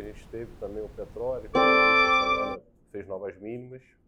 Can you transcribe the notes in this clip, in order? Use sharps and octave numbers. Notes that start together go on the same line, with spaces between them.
C4 A4 D5 D6